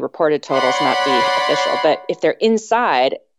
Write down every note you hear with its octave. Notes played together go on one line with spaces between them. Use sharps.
C#5 D5 F#5 B5 C6